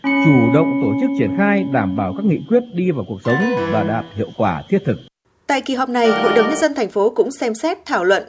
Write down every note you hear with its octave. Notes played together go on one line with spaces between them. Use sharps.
C#4 B5 C#7
E4 F4 F#5 C6 A6
B4 B5
E3 B4
D#3 G3 A3 F4 A#4 D5 D#5 F#5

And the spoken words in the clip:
chủ động tổ chức triển khai đảm bảo các nghị quyết đi vào cuộc sống và đạt hiệu quả thiết thực. Tại kỳ họp này, Hội đồng Nhân dân thành phố cũng xem xét thảo luận